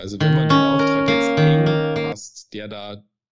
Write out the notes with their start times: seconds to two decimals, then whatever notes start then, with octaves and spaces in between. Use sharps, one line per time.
0.20 D#3
0.50 C#4
0.79 A#4
1.08 A#3
1.37 D#3
1.66 A#3
1.96 A#3